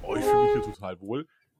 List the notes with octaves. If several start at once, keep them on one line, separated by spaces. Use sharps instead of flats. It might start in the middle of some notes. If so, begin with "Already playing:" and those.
G4
D#4
C4
G#4